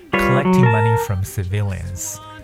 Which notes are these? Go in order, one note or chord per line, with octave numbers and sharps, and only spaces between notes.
G3 F4 B4 C#5
F#3
A#4 A5